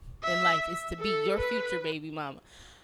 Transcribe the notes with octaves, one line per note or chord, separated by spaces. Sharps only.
E5
A4
B4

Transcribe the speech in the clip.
in life. Is to be your future baby mama.